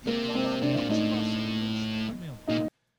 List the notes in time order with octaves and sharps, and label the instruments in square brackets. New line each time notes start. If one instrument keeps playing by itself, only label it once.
[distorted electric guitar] C3 [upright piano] A#3
[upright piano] C4
[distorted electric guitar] C3 [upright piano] D4
[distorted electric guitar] A#2
[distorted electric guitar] A2 [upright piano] D#4
[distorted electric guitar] A#2 [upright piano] D#4